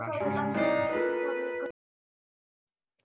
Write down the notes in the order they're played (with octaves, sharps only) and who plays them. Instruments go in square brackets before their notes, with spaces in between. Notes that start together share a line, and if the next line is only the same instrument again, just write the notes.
[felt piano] G#2 C#3 G3 [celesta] G#5
[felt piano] C2 D5 [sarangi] D#4 [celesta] E4 C#5 C7
[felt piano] A#3 G#4 A4 [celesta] F4 [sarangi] B4